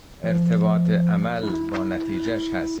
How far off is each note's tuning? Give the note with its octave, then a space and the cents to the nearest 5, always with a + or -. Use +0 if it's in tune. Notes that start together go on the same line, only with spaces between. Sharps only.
F3 -15
E4 -10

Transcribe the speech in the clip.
ارتباط عمل با نتیجهش هست.